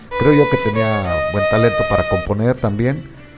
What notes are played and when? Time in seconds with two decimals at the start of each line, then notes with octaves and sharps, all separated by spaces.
0.12 B4
0.75 C#5
1.07 D#5
1.38 D#5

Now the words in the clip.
creo yo que tenía buen talento para componer también.